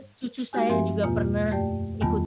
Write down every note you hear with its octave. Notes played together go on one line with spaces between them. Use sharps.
G#3 D#4 F#4 G4 G#5
G2 F3 C4 G4 E5 G#5
E2 B2 A#3 F4
F#2 A3 G4 D5 G5
E2 D#3 G3 B3 F4 A5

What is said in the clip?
cucu saya juga pernah ikut